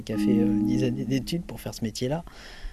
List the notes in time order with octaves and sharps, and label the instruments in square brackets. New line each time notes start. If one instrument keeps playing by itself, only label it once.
[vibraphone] G#3 D#4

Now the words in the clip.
qui a fait euh, 10 années d'études pour faire ce métier-là.